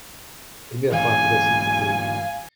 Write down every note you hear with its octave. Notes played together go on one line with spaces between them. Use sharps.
G#2 E3 F5 G#5